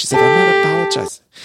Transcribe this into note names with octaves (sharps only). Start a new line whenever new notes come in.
G4 A4